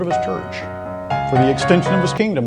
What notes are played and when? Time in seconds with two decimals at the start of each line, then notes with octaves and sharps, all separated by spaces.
0.10 F#2 D#5 F#5
0.35 F#2
0.61 F#2
0.86 F#2
1.10 C#2 F5 G#5
1.35 C#2 D#5 F#5
1.60 C#2 C#5 F5
1.86 C#2 B4 D#5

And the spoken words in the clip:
of His church, for the extension of His kingdom